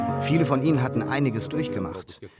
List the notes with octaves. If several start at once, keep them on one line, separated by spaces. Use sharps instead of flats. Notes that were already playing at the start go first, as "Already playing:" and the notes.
Already playing: F#2 A#3 C#4
C#3
B3
C#3
D#4
D#3
B3